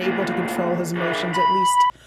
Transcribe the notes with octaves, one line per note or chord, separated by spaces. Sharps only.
D2 A#2
C#3 E3
B5